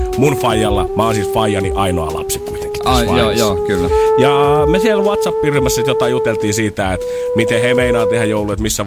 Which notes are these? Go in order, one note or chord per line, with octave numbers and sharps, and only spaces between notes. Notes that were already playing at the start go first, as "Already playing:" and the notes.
Already playing: F#4
G4
G#4
A4
B4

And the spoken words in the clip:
mun Faijalla, mä oon siis Faijani ainoa lapsi kuitenkin Ai, joo, vaiheessa. joo, kyllä. Ja me siellä WhatsApp-ryhmässä jotain juteltiin siitä, että miten he meinaa tehdä joulu, että missä